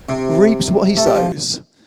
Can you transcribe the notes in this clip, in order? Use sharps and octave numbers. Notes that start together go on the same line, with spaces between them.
C3
A3
G3
F3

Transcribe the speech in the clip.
reaps what he sows.